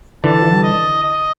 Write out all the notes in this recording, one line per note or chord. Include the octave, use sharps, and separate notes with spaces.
D3 E3 A5
D#5
D#5